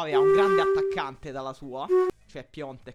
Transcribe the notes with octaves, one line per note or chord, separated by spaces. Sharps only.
G4
F#4